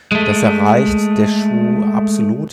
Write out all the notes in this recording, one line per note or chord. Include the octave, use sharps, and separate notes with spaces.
G#3 A3